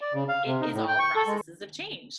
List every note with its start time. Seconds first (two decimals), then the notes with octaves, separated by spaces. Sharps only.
0.01 D5
0.14 C#3
0.28 F5
0.46 C3
0.61 D#4
0.73 A2
0.88 G5
0.99 C#6
1.16 A4
1.27 G#3